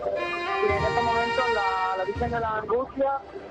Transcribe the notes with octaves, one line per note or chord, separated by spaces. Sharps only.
F4
G4
A#4